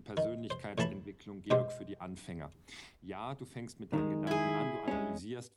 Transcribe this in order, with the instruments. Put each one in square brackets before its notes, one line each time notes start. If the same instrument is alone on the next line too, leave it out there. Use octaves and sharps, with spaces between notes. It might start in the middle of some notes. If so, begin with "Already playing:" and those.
[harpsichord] D#3
C5
A2 E3 A5 B5
B2 G#3 G4 C5
[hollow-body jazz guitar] D#3 G#3
[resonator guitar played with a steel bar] E4 G#4
[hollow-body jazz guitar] G#3 C#4